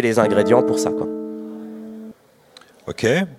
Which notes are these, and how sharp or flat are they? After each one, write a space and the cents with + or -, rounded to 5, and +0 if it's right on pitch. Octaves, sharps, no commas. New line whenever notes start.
A3 +0 D#4 +0